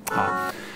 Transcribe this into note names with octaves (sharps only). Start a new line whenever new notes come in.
C#4 A4 B4
F#4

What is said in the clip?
好，